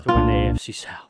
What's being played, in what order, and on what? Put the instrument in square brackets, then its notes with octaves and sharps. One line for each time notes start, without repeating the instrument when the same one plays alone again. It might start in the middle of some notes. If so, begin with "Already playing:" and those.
[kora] F4
[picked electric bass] C2 A#2 A#3 D4